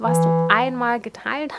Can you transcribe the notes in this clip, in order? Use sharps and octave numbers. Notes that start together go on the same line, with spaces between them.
E3